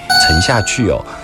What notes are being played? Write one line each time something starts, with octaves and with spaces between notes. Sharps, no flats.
F#5